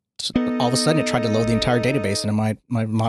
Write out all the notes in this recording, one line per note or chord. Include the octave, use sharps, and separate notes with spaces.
B3 D#4 A4 D#5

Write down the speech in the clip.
all of a sudden it tried to load the entire database into my my my,